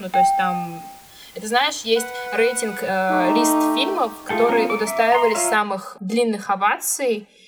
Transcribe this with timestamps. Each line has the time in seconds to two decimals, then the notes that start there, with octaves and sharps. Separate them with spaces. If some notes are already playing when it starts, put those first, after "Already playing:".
0.14 G5
1.96 B4 F#5
3.10 A3 D#4 G4
4.29 A3 F4 G#4 A4 G5
4.49 B3 C#4 F4 A#4
4.70 D6
4.87 E5
5.12 A#5 C6
5.34 F4 C#5 E5 F5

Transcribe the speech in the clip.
ну, то есть там это, знаешь, есть рейтинг, э, лист фильмов, которые удостаивались самых длинных оваций.